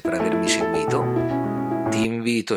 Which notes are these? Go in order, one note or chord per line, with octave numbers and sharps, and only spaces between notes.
E4
A3
E4
E4
A4
A4
B2
B2
E4
C#4
G#3
C#4
E4
A2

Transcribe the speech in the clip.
per avermi seguito ti invito,